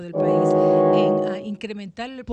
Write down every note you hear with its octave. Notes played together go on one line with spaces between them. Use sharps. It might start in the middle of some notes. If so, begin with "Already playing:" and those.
D#3 E3 G#3 F#4 C#5